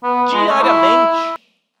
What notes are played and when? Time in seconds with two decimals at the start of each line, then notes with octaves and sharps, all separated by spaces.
0.03 B3
0.33 G#3
0.49 A3
0.63 E4